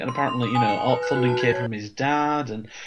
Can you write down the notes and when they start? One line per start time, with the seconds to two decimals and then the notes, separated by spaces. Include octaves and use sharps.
0.08 C6
0.28 F7
0.42 D#6
0.55 G#5
0.69 C#7
0.89 B4
1.03 F#6
1.16 F#4
1.28 A5
1.40 G#6
1.53 C#5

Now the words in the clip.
And apparently, you know, all funding came from his dad and